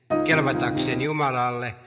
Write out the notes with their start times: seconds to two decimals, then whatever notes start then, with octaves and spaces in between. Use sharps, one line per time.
0.10 C#2 D#4 D#5
0.32 C3 D#3
0.54 C#2
0.75 C3 D#3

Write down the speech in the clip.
kelvatakseen Jumalalle.